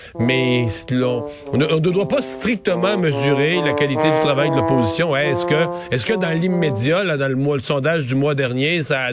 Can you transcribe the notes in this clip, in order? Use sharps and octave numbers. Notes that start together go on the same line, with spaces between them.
E3
D3
C#3
C3
A#2
C#3
D3
D#3
E3
F3
F#3
G3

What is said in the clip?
mais on, ne doit pas strictement mesurer la qualité du travail de l'opposition. Est-ce que dans l'immédiat, là, dans le, mois, le sondage du mois dernier, ça a